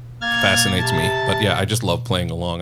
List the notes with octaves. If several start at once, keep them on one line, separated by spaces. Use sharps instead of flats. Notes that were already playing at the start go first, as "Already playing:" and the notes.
A#3 F6 G#6 A6
C3 A5